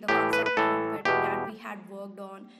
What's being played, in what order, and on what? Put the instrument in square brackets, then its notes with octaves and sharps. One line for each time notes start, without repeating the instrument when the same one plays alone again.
[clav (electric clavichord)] A2 E3 G4
B4
B4
A2 E3 A4
E2 B2 G4